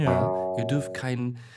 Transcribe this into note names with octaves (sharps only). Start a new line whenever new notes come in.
F#2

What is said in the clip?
Ja. Ihr dürft kein,